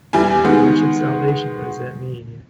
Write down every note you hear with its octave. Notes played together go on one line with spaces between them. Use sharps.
E2 G3 E4 G#5
D#3 G#3 B3